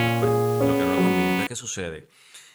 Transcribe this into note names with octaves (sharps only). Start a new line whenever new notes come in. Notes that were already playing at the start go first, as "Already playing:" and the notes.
Already playing: A#2 C#4
G#4
B3 C#4
F#3